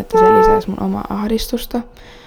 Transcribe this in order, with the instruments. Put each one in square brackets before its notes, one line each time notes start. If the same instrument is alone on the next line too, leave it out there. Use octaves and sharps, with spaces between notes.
[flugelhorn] A4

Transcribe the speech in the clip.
että se lisäisi mun omaa ahdistusta.